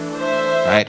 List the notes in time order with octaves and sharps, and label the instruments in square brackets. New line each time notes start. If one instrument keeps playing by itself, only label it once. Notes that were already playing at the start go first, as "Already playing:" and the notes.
Already playing: [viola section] E3 A3 D4
C5 E5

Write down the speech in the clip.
right?